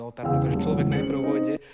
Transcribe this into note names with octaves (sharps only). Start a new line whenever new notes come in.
E2 C#3 G#4 F5 G5 E6
D#1 A#1
G#1 E2 C#3
C4 C#4 G#4 C#7 F#7
C4 D#4